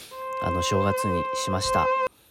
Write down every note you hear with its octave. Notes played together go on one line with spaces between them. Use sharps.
C5
C5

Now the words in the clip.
あの、正月にしました。